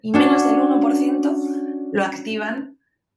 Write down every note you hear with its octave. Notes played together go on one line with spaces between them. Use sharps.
C#4 D4 F#4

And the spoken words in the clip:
Y menos del 1% lo activan,